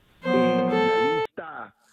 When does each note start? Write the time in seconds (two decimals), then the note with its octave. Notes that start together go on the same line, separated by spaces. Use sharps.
0.24 F3 F#3 B3 C5
0.70 A4